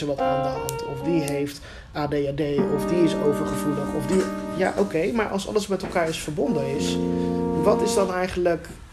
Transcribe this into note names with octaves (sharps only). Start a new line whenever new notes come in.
C4 F5
A#4
C#4
G3 A#3 D4 D#4 G#4
A#3
F2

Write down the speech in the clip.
er wat aan de hand. Of die heeft ADHD. Of die is overgevoelig. Of die. Ja, oké, maar als alles met elkaar is verbonden is, wat is dan eigenlijk